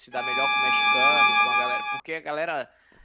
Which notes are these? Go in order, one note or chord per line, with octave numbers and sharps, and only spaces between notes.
G#5 D6